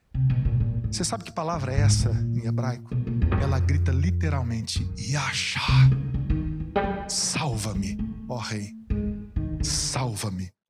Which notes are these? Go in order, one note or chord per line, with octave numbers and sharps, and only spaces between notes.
C3
B2
A#2
A#2
A2
G2
G#2
A#2
B2
A#2
E2
F#2
F2
F#2
C3
C#3
D3
D#3
E3
G3
F#3
G3
G#3
A3
G#3
D#3
D3